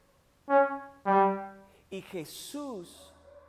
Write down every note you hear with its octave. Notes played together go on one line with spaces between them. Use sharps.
C#4
G3